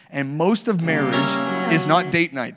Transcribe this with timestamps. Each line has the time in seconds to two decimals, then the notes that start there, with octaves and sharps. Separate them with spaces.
0.81 C#3 G3 A#3
1.12 C#4 A#4 E5
1.45 F#3